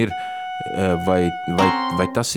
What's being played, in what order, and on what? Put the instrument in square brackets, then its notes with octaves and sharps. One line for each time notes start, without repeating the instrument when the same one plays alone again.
[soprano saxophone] F#5
[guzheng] C4 C#4 C5 [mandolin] A#5 [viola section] C6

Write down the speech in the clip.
ir, e, vai, vai, vai tas